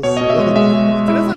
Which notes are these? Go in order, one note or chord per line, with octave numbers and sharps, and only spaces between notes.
B2 C#5
B2 D#5
E5
G#3 D#5
G#3 E5
G#3
G#3
E4 E5